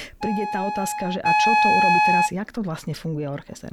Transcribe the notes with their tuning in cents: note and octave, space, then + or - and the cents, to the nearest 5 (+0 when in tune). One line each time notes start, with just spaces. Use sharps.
G#5 +20
G#5 +35